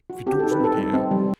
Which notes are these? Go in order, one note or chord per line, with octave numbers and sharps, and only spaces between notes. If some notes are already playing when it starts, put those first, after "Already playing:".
F#4
C4 G4
D#4 A4
B4
C4 A4
G3
C4
G3